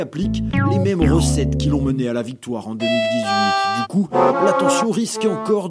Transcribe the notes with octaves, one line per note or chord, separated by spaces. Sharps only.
A1 A3
G#2 C3 F#3 C#4
D2 D3 A#3 C4
E5
G4
C#3 F3 F#3 A3 B3 C4
F3 C#4
A3